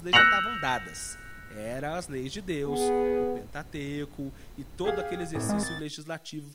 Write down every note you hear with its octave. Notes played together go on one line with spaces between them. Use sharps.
E6 F#6 A#6 C#7 F7 F#7
B3 G#4
G4 G#4 F5
G#1 A2
G#3
A6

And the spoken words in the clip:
leis já estavam dadas. Eram as leis de Deus, o Pentateuco e todo aquele exercício legislativo